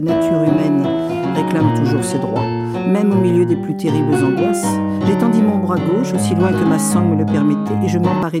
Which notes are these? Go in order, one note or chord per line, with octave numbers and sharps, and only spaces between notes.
E2 E4
C#3 F#3
E2 E4
F4
C#3 F#3
D#4
A#2 D#4
F#4
F#3
G4
A#2 A4
F#3
A#2
G3
A#2 G4
F#4
G3
F4
G2 D#4
D3 F#3
G2
D3 F#3
G#2
F#4
D#3 G#3
C#4
G#2
D#3 G#3
G#2
D#3 F#3 D4